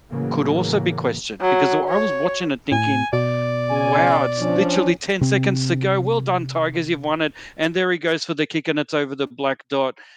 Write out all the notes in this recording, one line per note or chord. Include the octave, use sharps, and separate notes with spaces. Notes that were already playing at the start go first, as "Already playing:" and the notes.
A2 C#3 E3 F#3 A#3
F#3
C#5
A2 G#5
B2 D5
C#3 G#5
F3 C#4 D4
C3 C4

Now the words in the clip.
could also be questioned because I was watching it thinking, wow, it's literally 10 seconds to go. Well done, Tigers, you've won it. And there he goes for the kick, and it's over the black dot.